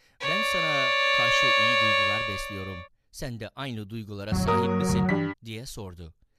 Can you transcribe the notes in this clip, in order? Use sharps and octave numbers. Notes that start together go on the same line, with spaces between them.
C#5 D5
D1 F2 F#3
G2 A#3 A#4 D#6
F#1 D2
G2 E3 B6